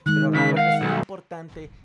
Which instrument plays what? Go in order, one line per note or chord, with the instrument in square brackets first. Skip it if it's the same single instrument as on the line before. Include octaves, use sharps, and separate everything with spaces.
[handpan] D#3 G#3 [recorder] F#6
[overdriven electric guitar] C#3 [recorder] B6
[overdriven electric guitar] F5 [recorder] F#5
[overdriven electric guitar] B1